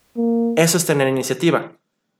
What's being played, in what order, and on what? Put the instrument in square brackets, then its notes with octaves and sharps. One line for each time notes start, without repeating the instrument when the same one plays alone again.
[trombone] A#3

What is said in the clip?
Eso es tener iniciativa.